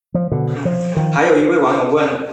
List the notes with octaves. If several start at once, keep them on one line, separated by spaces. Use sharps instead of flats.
F3
B2 D3
F3
D#3 F3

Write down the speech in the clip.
嗯，还有一位网友问，